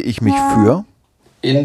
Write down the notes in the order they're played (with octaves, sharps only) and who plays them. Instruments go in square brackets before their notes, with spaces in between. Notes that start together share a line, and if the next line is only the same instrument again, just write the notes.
[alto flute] C#4